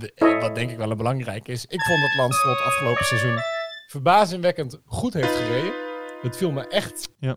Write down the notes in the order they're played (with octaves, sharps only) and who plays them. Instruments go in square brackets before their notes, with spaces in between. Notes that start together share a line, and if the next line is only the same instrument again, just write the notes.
[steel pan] E4 A4 C#5 D#5
[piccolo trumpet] A5 [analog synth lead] G#6
[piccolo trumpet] C#5 [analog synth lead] D#6
[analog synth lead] D5
[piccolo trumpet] E5 [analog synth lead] A6
[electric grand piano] D#4 F4 B4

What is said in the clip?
eh, wat denk ik wel een belangrijk is, ik vond dat Lance Stroll het afgelopen seizoen verbazingwekkend goed heeft gereden. Het viel me echt Ja.